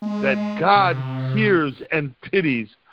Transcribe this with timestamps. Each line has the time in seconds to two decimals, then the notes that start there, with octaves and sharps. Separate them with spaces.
0.02 G#3
0.76 C3